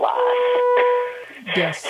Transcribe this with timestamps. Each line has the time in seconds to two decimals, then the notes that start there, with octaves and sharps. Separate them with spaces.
0.18 B4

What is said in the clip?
loss. Yes.